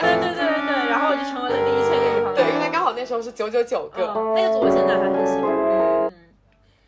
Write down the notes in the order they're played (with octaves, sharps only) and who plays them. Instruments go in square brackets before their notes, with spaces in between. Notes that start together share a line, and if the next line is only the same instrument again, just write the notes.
[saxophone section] F2 A2 E3 A4
C#4 D4
G2 D3 A#4
E3 C4 D4 F#4
[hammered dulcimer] A3
C#3 F#3 G3 G#4
G4 A4 G#5
E4 G#4 C5
A#4